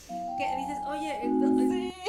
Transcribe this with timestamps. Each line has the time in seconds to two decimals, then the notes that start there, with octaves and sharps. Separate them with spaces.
0.09 F#3 B3 E4 F5
0.28 G5
0.42 A5
0.47 G#5
1.23 A3 C4 D#4 F#4